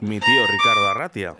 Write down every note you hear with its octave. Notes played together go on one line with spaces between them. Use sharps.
A#5
D6